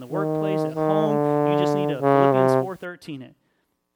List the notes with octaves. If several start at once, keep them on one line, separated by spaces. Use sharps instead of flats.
D#3
D#3
D3
C#3
C3